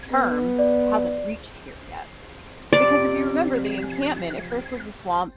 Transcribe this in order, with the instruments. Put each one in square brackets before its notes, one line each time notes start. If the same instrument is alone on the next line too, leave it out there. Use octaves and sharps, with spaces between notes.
[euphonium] B3
[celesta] D5
[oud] F2 C3 [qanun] D5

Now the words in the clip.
term, hasn't reached here yet. Because if you remember, the encampment, it first was the swamp,